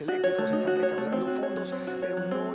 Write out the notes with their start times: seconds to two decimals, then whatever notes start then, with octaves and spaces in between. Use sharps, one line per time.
0.08 F#4
0.24 C#5
0.38 A3
0.53 D#4
0.67 F#4
0.83 C#5
0.98 A3
1.12 C4
1.27 F#4
1.43 C#5
1.57 F#3
1.72 C4
1.87 F#4
2.02 C#5
2.17 F#3
2.31 C4